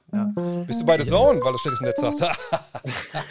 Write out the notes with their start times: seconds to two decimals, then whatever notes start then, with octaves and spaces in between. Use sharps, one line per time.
0.13 G#3
0.37 F3
0.71 A#3
0.89 B6
1.08 A#1
1.25 B4
1.42 C6
1.68 E6
1.83 C#5
1.98 D4